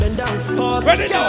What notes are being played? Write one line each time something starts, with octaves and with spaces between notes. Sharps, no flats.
B2
A3 D4 F#4
D2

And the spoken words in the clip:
bend down, pause. Ready now.